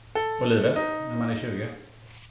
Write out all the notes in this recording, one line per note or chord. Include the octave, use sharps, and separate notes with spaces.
A4
D#4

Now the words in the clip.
Och livet, när man är 20?